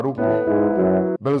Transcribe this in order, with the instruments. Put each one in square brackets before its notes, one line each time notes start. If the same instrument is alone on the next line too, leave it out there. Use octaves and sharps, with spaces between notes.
[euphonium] A2 [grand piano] B3
[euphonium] G#2 [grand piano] E4
[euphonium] F#2 [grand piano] F#3